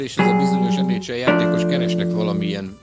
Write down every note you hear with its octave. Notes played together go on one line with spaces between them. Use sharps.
F#3 G3 G#4
F3 A3 D4